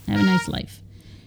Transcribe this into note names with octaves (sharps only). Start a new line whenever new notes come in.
A#4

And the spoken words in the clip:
Have a nice life."